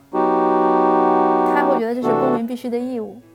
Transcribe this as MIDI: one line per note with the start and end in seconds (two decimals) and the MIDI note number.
0.14 1.77 54
0.14 1.77 59
0.14 1.77 63
0.14 1.77 66
0.14 1.77 67
2.03 2.36 48
2.03 2.36 52
2.03 2.36 57
2.03 2.36 62
2.03 2.36 66
2.03 2.36 69